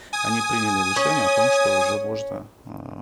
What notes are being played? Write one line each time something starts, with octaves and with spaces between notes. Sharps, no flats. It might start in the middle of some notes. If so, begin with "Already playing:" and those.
G#5 D#6
C#4